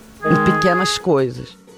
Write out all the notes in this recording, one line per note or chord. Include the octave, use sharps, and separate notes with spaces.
D#3 G#3 G#4